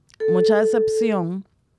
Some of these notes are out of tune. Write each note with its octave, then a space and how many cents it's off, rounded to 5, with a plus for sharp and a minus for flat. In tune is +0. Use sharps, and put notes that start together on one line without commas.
A4 -5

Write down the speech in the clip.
mucha decepción,